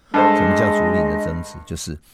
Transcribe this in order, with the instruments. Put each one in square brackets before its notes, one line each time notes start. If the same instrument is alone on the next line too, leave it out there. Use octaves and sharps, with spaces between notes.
[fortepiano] G2 A4 C5 [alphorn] G#3 [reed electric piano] D4 A5 [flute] D#5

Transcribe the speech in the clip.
什么叫竹林的增值？就是